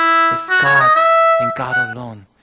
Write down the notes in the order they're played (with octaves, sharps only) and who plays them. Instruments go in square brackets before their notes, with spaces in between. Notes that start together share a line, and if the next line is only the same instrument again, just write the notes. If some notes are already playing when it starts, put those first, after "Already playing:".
Already playing: [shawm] E4
F#4
C#5
C#5
D#5
E5
F#5